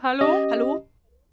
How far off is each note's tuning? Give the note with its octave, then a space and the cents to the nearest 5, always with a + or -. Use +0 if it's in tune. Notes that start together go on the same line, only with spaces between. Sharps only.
C#4 +0 G4 +0 D#5 +0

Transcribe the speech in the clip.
Hallo? Hallo?